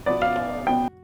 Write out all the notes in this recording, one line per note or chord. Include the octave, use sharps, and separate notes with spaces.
B2 B3 D5
F5
B2 B3 G5